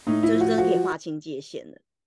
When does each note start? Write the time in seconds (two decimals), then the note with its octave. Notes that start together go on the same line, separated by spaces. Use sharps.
0.07 A2 D#4
0.23 E4
0.32 F3
0.41 F#4
0.58 F3 F#4